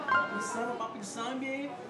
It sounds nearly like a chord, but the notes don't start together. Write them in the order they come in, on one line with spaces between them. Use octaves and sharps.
G6 C6 F6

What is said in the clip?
Papo de samba, papo de samba, e aí